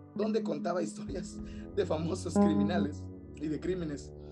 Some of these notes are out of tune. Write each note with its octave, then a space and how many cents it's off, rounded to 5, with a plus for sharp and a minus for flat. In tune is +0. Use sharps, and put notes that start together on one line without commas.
G#3 +20
G#3 -40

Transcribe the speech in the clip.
donde contaba historias de famosos criminales y de crímenes.